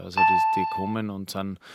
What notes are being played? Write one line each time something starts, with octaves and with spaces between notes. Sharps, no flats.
A5